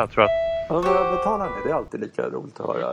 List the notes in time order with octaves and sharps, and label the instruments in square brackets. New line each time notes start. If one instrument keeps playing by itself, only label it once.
[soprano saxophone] E5
[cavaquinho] G4 F#5 C#6 [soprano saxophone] C5
[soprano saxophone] B4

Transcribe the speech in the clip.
Jag tror att... Ja, vad betalar ni? Det är alltid lika roligt att höra.